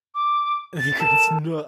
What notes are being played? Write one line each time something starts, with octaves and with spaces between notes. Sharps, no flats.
D6
A6
A4 A#4 E7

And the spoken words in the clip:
Die können sie nur,